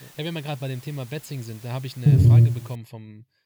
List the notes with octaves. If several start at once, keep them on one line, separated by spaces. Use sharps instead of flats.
D3
C3
F#2
A#2